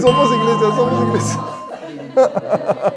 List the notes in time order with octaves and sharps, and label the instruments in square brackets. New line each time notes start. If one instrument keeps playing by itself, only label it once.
[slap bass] D#3 G#3 [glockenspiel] C6 F7 G7
[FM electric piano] A2 B3 F4